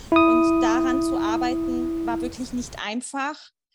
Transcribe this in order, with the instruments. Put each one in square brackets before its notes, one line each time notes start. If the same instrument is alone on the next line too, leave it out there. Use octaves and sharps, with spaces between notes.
[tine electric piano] E4 D#6